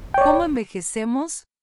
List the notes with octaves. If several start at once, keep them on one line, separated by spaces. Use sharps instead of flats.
C#5 D5 G5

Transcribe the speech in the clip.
¿cómo envejecemos?